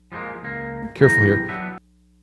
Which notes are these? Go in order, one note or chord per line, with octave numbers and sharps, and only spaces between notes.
F3 G3 G#3 A#3
C#2 A#3
B1 E3 G4 E5 A#5
F#3 B3 D4 E5